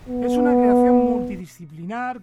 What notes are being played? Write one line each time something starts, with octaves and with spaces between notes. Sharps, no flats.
B3